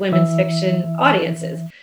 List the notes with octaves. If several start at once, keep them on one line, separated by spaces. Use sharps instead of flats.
E3 E5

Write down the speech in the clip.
women's fiction audiences.